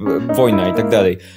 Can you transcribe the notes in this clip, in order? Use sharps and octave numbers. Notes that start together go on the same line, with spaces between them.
C#4
D#4
E4
A#3